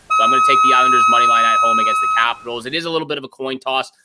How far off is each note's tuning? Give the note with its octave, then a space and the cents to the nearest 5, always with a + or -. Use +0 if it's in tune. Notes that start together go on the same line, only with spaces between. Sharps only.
D#6 +45